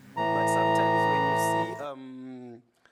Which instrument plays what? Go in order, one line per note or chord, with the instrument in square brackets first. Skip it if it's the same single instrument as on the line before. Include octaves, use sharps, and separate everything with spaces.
[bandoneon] A2 E3 A#5